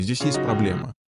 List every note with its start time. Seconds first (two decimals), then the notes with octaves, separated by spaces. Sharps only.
0.20 C#3 C#4 F4
0.34 F#3 D#4 F#4
0.49 C#2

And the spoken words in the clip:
Здесь есть проблема.